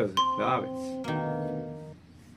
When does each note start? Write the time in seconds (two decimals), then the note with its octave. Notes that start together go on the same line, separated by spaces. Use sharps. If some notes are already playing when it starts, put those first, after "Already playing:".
0.17 C4 C6
1.04 D2 B2 D#3 A#3 B3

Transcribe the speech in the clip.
הזה, לארץ.